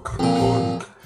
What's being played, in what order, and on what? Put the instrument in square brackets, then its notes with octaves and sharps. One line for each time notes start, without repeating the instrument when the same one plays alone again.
[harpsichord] F2 A#2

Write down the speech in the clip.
católica,